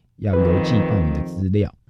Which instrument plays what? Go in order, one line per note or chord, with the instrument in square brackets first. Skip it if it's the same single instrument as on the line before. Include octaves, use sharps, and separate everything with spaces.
[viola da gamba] F2 D#3 [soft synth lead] B4